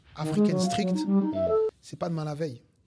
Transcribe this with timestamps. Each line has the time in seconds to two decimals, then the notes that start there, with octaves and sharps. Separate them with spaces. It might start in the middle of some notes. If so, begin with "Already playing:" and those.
0.20 D#3
0.35 G#3
0.50 F#3
0.65 F5
0.81 F#3
0.94 D#4
1.06 G3
1.22 D#4
1.34 E5
1.48 A4